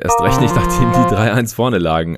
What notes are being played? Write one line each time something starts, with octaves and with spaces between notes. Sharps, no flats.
A#4 F5 A#5 D6
C3
D3
F3
C5 F5 C6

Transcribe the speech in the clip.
Erst recht nicht, nachdem die 3-1 vorne lagen.